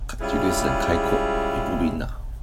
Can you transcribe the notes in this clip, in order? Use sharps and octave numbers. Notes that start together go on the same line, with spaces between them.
G3 G#3 C#4 E4 F4 G#4